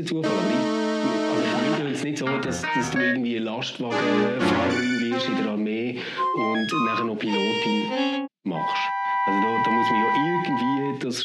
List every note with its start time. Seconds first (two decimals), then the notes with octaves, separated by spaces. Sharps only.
0.24 A3 D#4
2.27 C3 A#3
2.43 C2 F2
2.64 D#4 A#4
2.80 D#2 B2
2.96 C#5 D#5
3.90 G#3 D4 G#4 D5
4.39 F#2 A2 F#3 C#4 D4 F4
4.69 F#6 A6 C#7 D7
5.11 C4
6.16 F#4 C5 C6
6.37 D#5 G5 C6
6.55 G#6
6.71 C6 C#6 D#6
7.26 A#4 A#5
7.90 C4 C#4
8.55 G5 B5